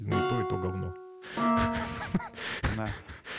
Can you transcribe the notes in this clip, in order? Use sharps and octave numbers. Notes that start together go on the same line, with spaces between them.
F#4 F5
A#3 E5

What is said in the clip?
Ну и то, и то говно. Да.